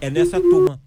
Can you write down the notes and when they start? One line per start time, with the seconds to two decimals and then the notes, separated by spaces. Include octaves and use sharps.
0.16 F4
0.35 F#4
0.43 F4
0.52 F#4